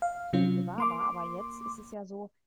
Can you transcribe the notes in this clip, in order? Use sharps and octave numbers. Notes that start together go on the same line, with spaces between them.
F5
C3 F#3 C#4 F4
A#3 C6 D6